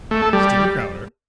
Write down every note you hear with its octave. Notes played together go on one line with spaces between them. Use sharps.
A3
A4
G3